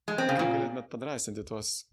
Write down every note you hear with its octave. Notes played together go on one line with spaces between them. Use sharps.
G#3
C4
C#3
A#2